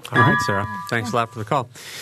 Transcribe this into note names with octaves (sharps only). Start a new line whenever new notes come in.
B5 D6 G#6 A#6